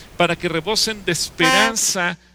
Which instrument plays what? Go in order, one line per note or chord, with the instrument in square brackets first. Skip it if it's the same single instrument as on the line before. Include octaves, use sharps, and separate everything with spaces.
[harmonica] C4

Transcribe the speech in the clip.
para que rebosen de esperanza,